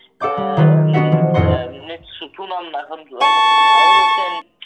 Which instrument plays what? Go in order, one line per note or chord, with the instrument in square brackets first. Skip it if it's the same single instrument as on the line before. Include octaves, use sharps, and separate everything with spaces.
[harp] A4 F#5 D6 G6
G3
D#3 F#3 F4 B4
B3 D4 F#4 D#5 E5 F#5
E3 F3
F2 A2 D#5 F#5 C6
[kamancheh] A5 C#6